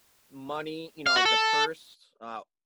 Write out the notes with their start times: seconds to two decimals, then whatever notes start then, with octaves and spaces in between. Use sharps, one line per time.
1.07 F5
1.16 F#4
1.25 A4